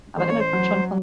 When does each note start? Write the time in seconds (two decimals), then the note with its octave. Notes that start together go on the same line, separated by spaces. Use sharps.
0.17 A1 C5
0.29 C#5
0.39 C5
0.53 F#3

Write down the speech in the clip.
Aber dann schon von